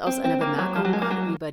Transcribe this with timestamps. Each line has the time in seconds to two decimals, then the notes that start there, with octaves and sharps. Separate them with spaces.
0.07 C4
0.24 C4
0.41 A#3
0.58 F#3
0.76 F3
0.85 F#3
0.93 G#3
1.02 A#3
1.10 F#3